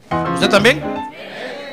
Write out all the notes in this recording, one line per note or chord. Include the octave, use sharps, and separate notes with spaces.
E2 E4 D#5 F#5 G#5 C6
C#3 F3 C6 C#6 E6
G#3 B3 C#4 F4 F#4
D2
G#3 C4 D4
A5